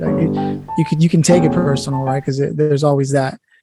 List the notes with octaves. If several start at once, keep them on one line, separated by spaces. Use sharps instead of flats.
G2 D3 G3 B3 C#5
G5
A5
E2 B2 A3 C#4 G5
A5
G5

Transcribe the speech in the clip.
Like you, you can you can take it personal, right? Because there's always that.